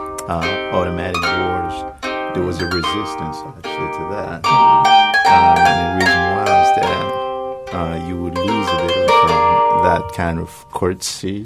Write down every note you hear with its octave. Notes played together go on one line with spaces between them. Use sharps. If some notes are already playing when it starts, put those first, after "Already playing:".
Already playing: C4 D#4 G4
C4 D#4 G4
D#6
C4 D#4 G4 F6
C4 D#4 G4
G6
F6
A#3 D#4 G4 C6 D#6
A#3 D#4 G4
A#3 D#4 G4 A#5 D6
G5 A#5
G#5
A#3 D#4 G4 G5 A#5
G5
F5 G#5
A#5
C4 G4 F5 G#5
D#5 G5
A#4
C4 G4 C5
C4 G4
C5
C4 G4 A#4
C5
A#4
C5
A#4 D5
A#3 D4 G#4 A#4 D5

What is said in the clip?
uh, automatic doors, there was a resistance actually to that. Oh, wow. Um, and the reason was that uh, you would lose a bit of um, that kind of courtesy.